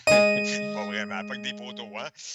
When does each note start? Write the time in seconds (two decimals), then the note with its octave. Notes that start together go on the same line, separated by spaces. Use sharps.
0.07 G#3 D#5 D#7